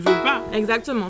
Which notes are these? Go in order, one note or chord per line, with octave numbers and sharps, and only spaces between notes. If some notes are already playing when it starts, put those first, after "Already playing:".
E4 F#4 G#4 A#4 E5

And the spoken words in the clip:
veux pas. Exactement.